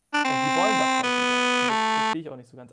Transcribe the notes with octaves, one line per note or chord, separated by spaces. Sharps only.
D4
C4
B3
A3